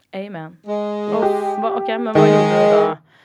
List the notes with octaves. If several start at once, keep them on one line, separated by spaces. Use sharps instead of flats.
G#3
G4
D#3 G#3